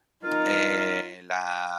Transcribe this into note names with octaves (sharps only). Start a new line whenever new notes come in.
D#4 F4 A#4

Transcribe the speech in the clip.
Eh,